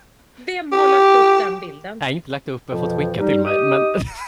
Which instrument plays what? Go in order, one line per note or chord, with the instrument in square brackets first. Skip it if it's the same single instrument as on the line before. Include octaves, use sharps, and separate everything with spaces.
[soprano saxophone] G4
[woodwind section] F2 B2 E3 F3
G3 D#4
D#4 G4 D#5 D#6